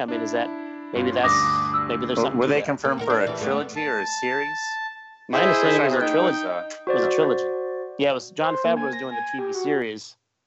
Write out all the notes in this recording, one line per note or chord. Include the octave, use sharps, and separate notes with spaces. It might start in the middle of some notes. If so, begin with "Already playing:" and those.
D4 E4
G2 C#4 F4
D2 G2 D4 D6 D#6 A#6
E6
A#3
D#2 F#4 A#4
D4
E3 G3
G2 A3 B3
A5
E4 G#4 C5 D#5 E5
D#4 G5
F#4 C5 D5
C5
C5
A#3
G#5
A#6
G#5
G4
F#4